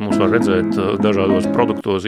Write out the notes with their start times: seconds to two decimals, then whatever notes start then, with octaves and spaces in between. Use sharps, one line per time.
0.10 G#2 E4
0.26 E3
0.41 G#2
0.56 E3
0.71 G#2
0.85 E3
1.00 G#2
1.14 E3
1.29 G#2 D#4
1.43 E3 C#4
1.59 C#4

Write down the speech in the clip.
mums var redzēt dažādos produktos,